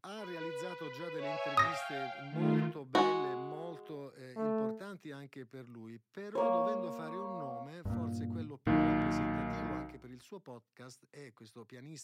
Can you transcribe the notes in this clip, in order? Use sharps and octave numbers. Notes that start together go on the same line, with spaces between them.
B4
C#5 E5 G#5
F5 G5 D#6 A#6
D#3 A3 F4
G#3 F#4
A3
A#3 C#5
G2 A#2
B1 A#2 D#3